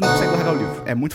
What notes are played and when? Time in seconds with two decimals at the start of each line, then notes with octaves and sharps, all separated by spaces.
0.02 D2 B2 D#4 F#5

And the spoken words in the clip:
não consegue largar o livro. É muito